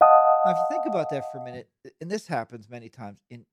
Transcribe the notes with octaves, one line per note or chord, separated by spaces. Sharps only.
D#5 F5 F#5 A5 D#6